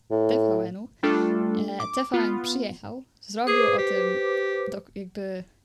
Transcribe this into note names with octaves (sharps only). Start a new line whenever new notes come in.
A2
G3 A3 D4 F4 A4
D6
B3 F4
G#4 B4 C5 D6
G4